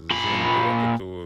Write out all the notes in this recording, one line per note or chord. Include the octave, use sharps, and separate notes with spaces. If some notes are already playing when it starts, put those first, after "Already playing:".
A#2 B5